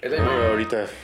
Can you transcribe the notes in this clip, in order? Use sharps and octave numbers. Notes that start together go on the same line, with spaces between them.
F2 D#4
F4
D#4
F2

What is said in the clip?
Es la ¿no? imagen. Ahorita,